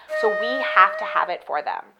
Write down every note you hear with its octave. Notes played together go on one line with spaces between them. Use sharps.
D#5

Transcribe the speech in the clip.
So we have to have it for them.